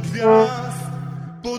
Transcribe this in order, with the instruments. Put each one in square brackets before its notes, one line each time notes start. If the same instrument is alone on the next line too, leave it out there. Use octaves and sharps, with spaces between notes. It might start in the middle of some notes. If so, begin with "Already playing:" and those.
[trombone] A3